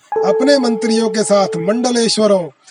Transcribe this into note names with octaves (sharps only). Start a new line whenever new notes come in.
A4 G#5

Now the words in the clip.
अपने मंत्रियों के साथ मंडलेश्वरों,